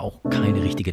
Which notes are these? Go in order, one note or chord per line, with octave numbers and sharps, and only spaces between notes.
C3 A3 D4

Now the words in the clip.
auch keine richtige